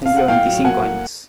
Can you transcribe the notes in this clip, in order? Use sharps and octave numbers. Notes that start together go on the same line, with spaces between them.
F5
F#5
A2 F5 G5
F#3
A#3 F#5 G#5
A2